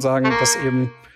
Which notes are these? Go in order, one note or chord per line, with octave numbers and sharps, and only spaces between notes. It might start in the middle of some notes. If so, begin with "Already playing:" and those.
A3
A#3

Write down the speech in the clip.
sagen, dass eben